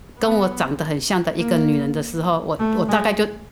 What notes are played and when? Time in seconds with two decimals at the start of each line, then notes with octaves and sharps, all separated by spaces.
0.19 B3
1.38 A#3
2.59 A3
2.88 G#3